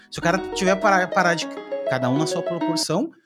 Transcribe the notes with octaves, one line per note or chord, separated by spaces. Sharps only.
D#4
F#4
A#4
E5
D#4
G#4
D#5
D#4
C#4
G#4
C#5
E5
B3
F#4
C#5
E5
D#4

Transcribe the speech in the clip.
Se o cara tiver parar, parar de cada um na sua proporção,